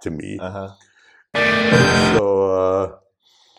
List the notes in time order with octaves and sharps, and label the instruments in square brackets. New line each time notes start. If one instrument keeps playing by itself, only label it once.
[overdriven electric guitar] D#3 A3 [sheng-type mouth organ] D5 [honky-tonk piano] B6
[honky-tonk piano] F1 [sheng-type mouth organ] G6